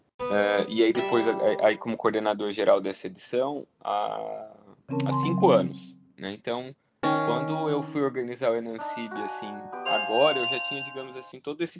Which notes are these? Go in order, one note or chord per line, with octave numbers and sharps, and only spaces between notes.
B3
G3 E5
C#3 E3 C4 C#4 A#4 A5
G#5 A5 C6
F#3
C4
D#3 C#4
D4 D#4
F#4 G#5
B3 G4
C5 F5 G#5 F7